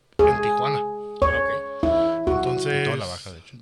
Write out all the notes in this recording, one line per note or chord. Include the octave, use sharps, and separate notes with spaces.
G#4
C#5
E4
F#4